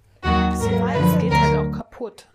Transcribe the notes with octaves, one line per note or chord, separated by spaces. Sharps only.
D#2 D#3 F#3 F#4
G#2 F#3 A#4
F#2 D3 F3 B4
D2 D3 F#3 A#4